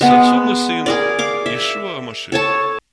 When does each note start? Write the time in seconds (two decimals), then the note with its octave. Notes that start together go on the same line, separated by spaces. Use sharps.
0.01 G#3 B3
0.86 G#4 A#4 D5
1.19 F5 D6
1.46 E5
2.32 A4 C#5 A5